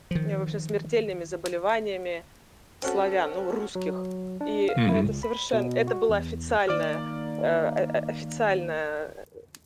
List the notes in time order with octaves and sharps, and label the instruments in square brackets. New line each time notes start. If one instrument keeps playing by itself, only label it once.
[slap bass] D#3 F3
[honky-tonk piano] C4 C#4 F#4 A4
[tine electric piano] F#3
D4
F5
E4
C#2
B5
B2
F#4
E2
[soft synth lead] D#3 [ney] A#3 [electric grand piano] D5 D6 F6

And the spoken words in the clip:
в общем, смертельными заболеваниями славян, ну, русских. И mm-hmm. ну, это совершенно, это была официальная, э, официальная